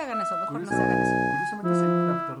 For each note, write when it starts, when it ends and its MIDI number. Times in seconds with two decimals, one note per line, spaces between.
0.13 0.48 76
0.71 1.31 35
0.71 1.59 80
1.64 2.14 53
1.64 2.34 64